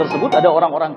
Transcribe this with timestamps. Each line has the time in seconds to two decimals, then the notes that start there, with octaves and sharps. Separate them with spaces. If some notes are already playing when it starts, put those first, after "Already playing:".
Already playing: A#2 F#3 A#3
0.11 G#5
0.32 F#5